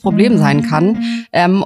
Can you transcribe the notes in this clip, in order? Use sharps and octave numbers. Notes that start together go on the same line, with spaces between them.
A#3
G#3
G#3
A#3
B3
A#3